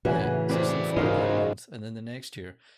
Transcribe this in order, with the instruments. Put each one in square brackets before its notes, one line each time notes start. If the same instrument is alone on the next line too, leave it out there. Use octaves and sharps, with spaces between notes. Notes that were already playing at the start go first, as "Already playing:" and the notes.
[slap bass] A2 [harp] C#3 E3 F#4 [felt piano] B4 F#5 G#5
[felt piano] C4 [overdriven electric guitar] B4 D5
[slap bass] G#2 [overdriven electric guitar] C#3 G#3 [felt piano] D#4 A#4 [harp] F4 F#4